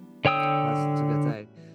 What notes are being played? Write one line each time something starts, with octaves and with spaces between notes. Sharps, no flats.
D3 C#5 G5 D#6 E6